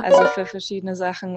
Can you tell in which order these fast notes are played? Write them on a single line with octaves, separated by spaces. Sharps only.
C#5 B5 F#5 A#4 D5